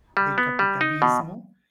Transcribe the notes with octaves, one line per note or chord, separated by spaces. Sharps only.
G3
B3
G3
D#4
B2